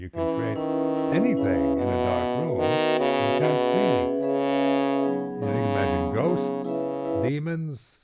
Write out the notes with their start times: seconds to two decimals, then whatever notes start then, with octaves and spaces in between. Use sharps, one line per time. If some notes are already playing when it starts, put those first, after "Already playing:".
0.15 E3 C#4 E4 B4 E5
0.55 D#3 C#4 E4 B4 E5
0.97 C#4 E4 B4 E5
1.37 C#3 C#4 E4 B4 E5
1.77 B2 B3 F#4 B4 E5
2.18 B3 F#4 B4 E5
2.58 D#3 B3 F#4 B4 E5
3.00 C#3 B3 F#4 B4 E5
3.40 B2 C#4 G#4 B4 E5
3.80 C#4 G#4 B4 E5
4.21 C#3 C#4 G#4 B4 E5
4.61 C#4 G#4 B4 E5
5.01 F#3 B3 D#4 G#4
5.42 C#3 F#3 B3 D#4 G#4
5.83 F#3 B3 D#4 G#4
6.24 C#3 F#3 B3 D#4 G#4
6.65 C#3 E4 B4 E5
7.05 E4 B4 E5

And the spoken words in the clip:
You can create anything in a dark room because you can't see. You know, you can imagine ghosts, demons,